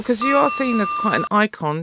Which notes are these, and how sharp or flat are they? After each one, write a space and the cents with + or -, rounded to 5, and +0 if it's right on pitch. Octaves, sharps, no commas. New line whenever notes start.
D6 +25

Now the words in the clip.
Because you are seen as quite an icon.